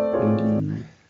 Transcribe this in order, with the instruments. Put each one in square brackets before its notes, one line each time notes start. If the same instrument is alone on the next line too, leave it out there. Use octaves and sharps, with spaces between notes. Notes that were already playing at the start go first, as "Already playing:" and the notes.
Already playing: [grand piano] A3 C4 [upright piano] D5
[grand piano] C4 F4 G#4 C#5